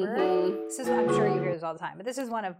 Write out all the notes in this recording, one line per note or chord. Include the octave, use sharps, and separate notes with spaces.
E4 A4 D5 F#5
A#3 F4 B4 G#5
D3 G3 E4 G#4 C#6
F#5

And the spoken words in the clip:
Mhm. This is I'm sure you hear this all the time, but this is one of